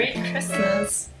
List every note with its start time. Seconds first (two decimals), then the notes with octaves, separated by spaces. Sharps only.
0.15 C#3 F3 A3 A#3 D#5
0.49 D3 G3 C#5 E5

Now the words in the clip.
Merry Christmas.